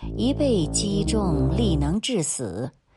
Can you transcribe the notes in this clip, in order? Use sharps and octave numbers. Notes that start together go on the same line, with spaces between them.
A1
D#3
C2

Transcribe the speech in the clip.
一被击中，力能致死。